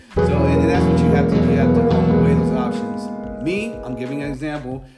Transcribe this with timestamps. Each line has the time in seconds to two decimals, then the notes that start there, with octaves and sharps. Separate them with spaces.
0.16 E2 B2 F#3 G#4 B4
0.35 C#4 E4
0.55 A#3
0.74 E2 B2 F#3 A#3
0.94 A#3
1.07 G#3
1.12 A#3
1.32 E2 B2 F#3 G#3
1.47 A#3
1.61 G#3 B3
1.76 A#3
1.90 E2 B2 F#3 A#3
2.09 G#3 B3